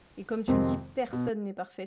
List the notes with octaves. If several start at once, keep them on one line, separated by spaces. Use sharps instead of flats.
F2 C3 D#3 G#3 C4
B2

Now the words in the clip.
Et comme tu le dis, personne n'est parfait.